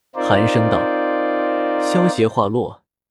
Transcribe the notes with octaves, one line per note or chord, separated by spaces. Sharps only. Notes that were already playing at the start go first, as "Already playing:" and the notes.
C4 D#4 F4 A#4 C5 D5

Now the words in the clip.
寒声道：“萧协话落，